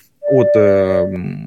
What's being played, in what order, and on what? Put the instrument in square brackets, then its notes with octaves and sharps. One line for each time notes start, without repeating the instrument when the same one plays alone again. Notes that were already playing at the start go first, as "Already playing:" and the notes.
[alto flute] D5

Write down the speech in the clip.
от э,